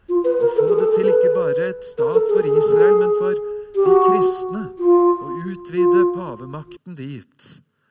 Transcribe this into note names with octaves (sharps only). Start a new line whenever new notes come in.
F4
B4
A#4
A4
G#4
A4
A4
B4
A#4
A4
G#4
G#4
A4
G#4
G4
F#4
F4
F4